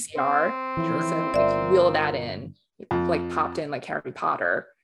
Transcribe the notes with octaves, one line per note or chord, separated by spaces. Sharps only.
C4
A2 E3 F3 E4
G1 F4 A#4 D5 E5
F2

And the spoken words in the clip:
VCR. Sure. So like you wheeled that in, like popped in like Harry Potter,